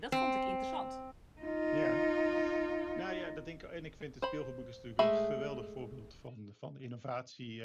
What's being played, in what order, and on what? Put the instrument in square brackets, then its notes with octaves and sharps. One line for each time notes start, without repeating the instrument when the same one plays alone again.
[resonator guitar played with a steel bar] C4
[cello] D#4 F4
[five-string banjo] C5 B5
G#3 A3 G#4 E5 B5